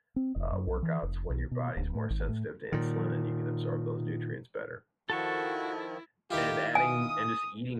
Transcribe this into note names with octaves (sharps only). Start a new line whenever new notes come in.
C4
F1
F#2
B1
E3
F1
B1
B2
D1
A2
G#1
A2
A#2 D#3
D#3 F3 E4 F#4 A4 A5 C#6
D#3 E4 F4 G4
G#5 D#6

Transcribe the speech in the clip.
uh, workouts when your body's more sensitive to insulin and you can absorb those nutrients better and adding and just eating